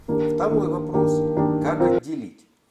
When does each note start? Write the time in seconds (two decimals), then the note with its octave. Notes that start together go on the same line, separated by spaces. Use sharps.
0.08 D#3 A#3 D4 G4
0.50 D#3 A#3 D4 G4
0.94 D#3 A#3 D4 G4
1.37 D#3 A#3 D4 G4
1.80 F3 C4 F4 A#4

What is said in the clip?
Второй вопрос, как отделить?